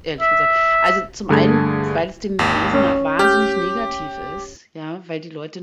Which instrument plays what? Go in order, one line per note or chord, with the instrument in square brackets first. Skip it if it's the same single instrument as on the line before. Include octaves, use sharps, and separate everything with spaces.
[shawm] E5
[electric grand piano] G2 D3 A3 G#4 A5 G#6
G#1 D#2
[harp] C#4
[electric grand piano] G4 [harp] F6 G6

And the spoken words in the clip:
ehrlich gesagt. Also zum einen, weil es dem Wesen nach wahnsinnig negativ ist, ja, weil die Leute